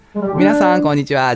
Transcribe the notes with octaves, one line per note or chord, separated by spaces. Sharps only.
G#3
G3
G4
D3
D4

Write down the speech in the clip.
皆さん、こんにちは。